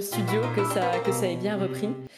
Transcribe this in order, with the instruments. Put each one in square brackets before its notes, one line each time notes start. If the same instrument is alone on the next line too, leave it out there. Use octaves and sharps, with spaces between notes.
[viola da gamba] A#2 [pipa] F4 G4
[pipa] E4 F#4
D#4 F4
D4 E4
C4 D4
B3 C#4
A#3 C4
[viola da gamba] B2 [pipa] A#3 C4
[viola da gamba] C3